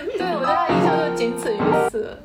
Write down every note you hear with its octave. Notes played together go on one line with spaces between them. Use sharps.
F3
F#5 G5 B5 D#6 E6
D#2 C#3 F3 F#3 D#4
F3 A#4 G5
B1 D3 D#3
G4 A#4 D#5 F#5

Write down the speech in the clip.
对我对他的印象就仅此于此。